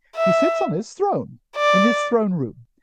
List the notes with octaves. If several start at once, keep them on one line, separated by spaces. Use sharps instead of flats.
E5
D5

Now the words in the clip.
He sits on his throne in his throne room,